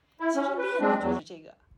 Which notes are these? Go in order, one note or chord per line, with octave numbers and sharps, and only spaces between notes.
E4
C#4
B4
G#3 C4 D4
E2 F#3